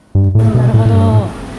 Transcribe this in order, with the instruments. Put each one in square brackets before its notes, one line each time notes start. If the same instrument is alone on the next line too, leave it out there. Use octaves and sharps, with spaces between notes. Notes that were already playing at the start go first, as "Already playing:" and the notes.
[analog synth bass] G2
A2
B2
A2
A2
G2
A2